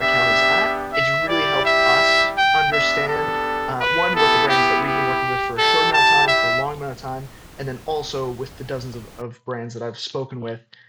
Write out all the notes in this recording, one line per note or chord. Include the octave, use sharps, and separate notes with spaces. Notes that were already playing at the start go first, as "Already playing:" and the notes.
Already playing: B3 D4 G4 E5
E5
G3 E4 G4 D5
E5
G5
B3 D4 G4 E5
A4
B4
B3 E4 G4 A4
G4
G4
G3 E4 G4 A4
A5
E5